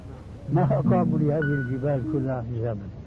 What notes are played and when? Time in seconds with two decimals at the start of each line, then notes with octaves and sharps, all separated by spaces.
0.48 C#3
0.85 B2 F#3 A#3
1.42 F#6
1.71 B2
2.04 D#4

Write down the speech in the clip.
ما أقاموا لهذه الجبال كلها حسابا.